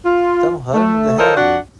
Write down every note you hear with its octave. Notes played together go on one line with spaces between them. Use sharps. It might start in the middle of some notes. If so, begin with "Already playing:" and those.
F4
A3
F4 A4 A#4 C5 C#5 D#5
F2 D4 F#4 F#5